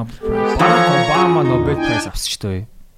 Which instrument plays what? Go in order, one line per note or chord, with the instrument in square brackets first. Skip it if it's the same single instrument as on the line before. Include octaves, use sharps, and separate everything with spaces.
[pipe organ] G#3 B3 G4 [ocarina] A4
[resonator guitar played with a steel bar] E3 F3 A4 [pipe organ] C#5 A#5 C#6 [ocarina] F5
[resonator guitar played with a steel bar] F#2 G#4 [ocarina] F4
[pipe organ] E2 D3 [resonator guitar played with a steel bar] D#4
[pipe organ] D4 G5 G#5 [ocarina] E4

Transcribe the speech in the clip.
Nobel Prize. Барак Обама Nobel Prize авсан шүү дээ.